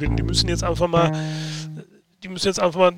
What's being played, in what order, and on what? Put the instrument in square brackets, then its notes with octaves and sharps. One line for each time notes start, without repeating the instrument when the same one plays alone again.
[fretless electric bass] A1
D#3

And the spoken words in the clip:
werden. Die müssen jetzt einfach mal, die müssen jetzt einfach mal